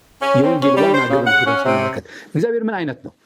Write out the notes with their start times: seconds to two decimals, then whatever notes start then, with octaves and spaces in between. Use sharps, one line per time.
0.22 C#4
0.42 C4
0.62 C#4
0.77 G3
0.94 C5
1.09 C#3
1.26 F#5
1.46 C#4
1.65 C3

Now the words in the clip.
የወንጌል ዋና ግብም ሄደን ስንመለከት እግዚአብሔር ምን አይነት ነው?